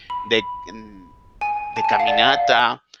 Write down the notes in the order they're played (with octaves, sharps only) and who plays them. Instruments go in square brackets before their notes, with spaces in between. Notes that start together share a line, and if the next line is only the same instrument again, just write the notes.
[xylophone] B5
G#5
A5
G#5
F#5
F5
D5
F5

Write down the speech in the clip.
de, mm, de caminata.